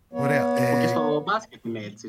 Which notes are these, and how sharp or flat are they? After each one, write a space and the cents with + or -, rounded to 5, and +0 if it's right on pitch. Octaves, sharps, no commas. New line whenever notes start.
B3 -25 C#5 +20